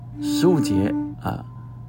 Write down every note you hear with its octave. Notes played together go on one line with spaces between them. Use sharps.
D4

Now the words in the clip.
十五节啊